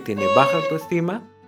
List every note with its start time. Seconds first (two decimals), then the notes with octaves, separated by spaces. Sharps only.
0.18 C#5